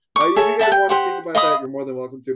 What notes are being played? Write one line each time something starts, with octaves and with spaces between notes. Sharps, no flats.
C#6 D6
G#4 A4 C#5 E5
A4 E5 F#5 A5
G5
G4 C5 F#5
D#5 F5 B5 D#6